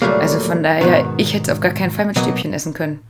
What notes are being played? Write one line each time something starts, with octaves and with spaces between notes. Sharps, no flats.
D#2 A#2 F#3 G3 A3 A#3
G#2 B2 D#3
B2 F#3 A#3 D#5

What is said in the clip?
also von daher, ich hätte es auf gar keinen Fall mit Stäbchen essen können.